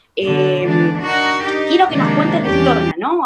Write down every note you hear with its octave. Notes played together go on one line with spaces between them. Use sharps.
B2 D3
D3 E3 G#3 B3 D4
D4 D#4 F#4 A#4
D#4 G4
C3 D#3 F3 G#3 A#3 D4
E2 E3 G3 C#4 D4 G4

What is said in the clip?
Eh, quiero que nos cuentes la historia, ¿no?